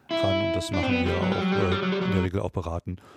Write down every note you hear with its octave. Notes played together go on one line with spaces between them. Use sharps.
E4
D4
C4
B3
G3
F#3
G3
F#3
G3
F#3
G3
F#3
G3
F#3